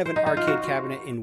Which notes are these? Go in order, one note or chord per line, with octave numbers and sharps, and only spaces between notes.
C5
D#4
D#4
F4
F#4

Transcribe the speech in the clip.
of an arcade cabinet in